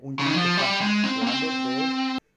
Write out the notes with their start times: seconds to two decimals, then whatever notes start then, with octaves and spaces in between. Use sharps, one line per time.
0.19 C#3
0.26 D#3
0.34 F3
0.57 G3
0.81 G#3
1.04 C4
1.21 A#3
1.27 C4